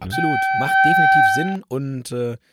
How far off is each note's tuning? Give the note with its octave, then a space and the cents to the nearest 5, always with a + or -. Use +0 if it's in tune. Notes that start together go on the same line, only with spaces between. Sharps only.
G5 -30
G5 -25